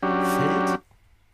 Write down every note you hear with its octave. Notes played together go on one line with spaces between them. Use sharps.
F#3 C#4 D4 G4